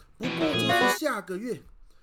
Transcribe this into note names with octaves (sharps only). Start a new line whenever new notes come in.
F2 B2 E3
F#2 F#3 E4
A#2 F3 A3 G#4
F4 F#4 D5
G3 B3 D5